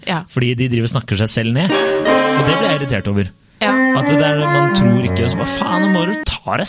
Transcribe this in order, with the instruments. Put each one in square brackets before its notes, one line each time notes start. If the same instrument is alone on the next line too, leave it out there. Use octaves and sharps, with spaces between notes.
[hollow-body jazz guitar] D#4 G4 C#5
[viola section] D3 C4 [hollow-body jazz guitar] D#5
[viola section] C#4
[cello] C4
D4
F4
G3
F#2
C#4
D#4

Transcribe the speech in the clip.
Ja. Fordi de driver og snakker seg selv ned. Og det blir jeg irritert over. Ja. At det er, man tror ikke og så bare, Faen, nå må du ta deg